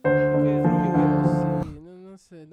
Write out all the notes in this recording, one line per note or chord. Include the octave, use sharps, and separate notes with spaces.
D2 C5
D3
F3
D2
F3